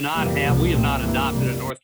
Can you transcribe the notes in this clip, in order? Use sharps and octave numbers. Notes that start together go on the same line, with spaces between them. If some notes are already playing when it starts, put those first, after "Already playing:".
F2 C3 E3 G3 A#3
C2 A#2 F3
A#2 A3 C4
G2 E3 A#3
F2 C3 G3 A#3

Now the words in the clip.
not have we have not adopted in North